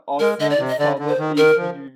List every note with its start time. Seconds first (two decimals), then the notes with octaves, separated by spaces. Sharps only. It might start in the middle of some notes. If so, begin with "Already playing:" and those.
0.19 G#3 A#4
0.40 D3 D#5
0.50 D5
0.59 C3
0.69 D#5
0.79 D3 D5
0.99 D3
1.08 C5
1.18 D#3
1.37 D#3 A#4
1.57 F3